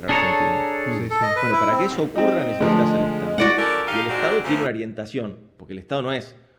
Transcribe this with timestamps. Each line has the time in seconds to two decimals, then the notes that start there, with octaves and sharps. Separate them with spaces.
0.09 D4 G#4 A4 C#5 A#5
1.10 A4
1.22 D#5
1.36 B4
1.52 E4
1.71 C4
2.16 C4 D#4
2.61 D3 F3 G#3 A3
3.38 G#3 E4 F#4 D5 F#5
3.57 F3 C#4 F#4 A4 A#4 D5
3.87 G2 D#4 G4 F5
4.09 D#3 G#3 C4 D4 F#4
4.44 F#2 A#2 E3 F3 A3